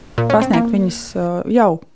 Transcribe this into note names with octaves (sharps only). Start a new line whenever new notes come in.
A#2
C#4
C4
A#3